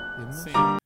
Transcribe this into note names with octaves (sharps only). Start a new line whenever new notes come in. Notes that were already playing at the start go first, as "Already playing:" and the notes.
Already playing: F#6
D3 G3 A#3 A#5 D6